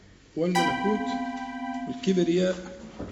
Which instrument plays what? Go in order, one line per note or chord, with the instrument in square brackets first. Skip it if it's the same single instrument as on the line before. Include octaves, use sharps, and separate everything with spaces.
[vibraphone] B3 C4 F5 [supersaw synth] G5 B5